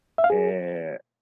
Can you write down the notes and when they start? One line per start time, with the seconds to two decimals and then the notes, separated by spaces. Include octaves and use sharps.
0.18 E5
0.24 F5
0.30 G#4